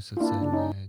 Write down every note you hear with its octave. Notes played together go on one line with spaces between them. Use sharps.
F4
A#3 D4 E4
C#3 D4
C#4 D#4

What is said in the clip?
социальная